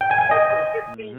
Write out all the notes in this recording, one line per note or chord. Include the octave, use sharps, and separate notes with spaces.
G5
G#5
G#5
D#5